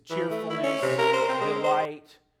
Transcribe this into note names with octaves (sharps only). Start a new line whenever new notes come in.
E3
A3
E4
C#4
C3
A#4
C5
C4
G#3
C5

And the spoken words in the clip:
cheerfulness, delight,